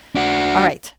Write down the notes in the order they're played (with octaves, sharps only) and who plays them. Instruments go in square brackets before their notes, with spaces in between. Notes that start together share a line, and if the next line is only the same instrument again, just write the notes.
[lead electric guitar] D4 F#4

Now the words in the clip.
All right.